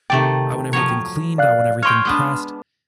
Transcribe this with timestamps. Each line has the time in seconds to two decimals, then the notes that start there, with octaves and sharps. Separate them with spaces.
0.10 C3 D#3 A3 D5 G5
0.73 F3 F#3 C#5
1.38 D5 F5 F#6
1.83 C#5 D#5 G5 C6 F6
2.05 G#3 B3 D4